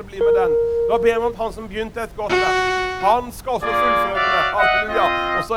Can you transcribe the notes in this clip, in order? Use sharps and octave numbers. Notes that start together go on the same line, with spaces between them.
A#4
F#4
A#3 F4 G#4 D5
F#4 C#5 D5 E5 F5
D#5 E5 F#5
C4 F4 D#5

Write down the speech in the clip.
det bli med den? Da ber vi om at han som begynte et godt verk, han skal også fullføre det. Halleluja. Og så